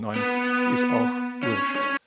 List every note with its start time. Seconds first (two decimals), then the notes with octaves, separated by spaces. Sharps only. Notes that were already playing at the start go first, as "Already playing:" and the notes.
0.16 B3
1.43 C#4
1.75 C#4